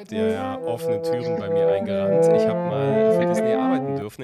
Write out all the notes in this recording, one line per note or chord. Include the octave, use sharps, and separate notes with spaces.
A3
C4
E3
E3
E3
E3
E3
G3
G3
E3
A3
F3
C#3
A3
F3
A3
C4
C#3